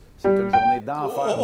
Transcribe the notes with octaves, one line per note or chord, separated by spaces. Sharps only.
G3
G5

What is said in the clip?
C'est une journée d'enfer oh!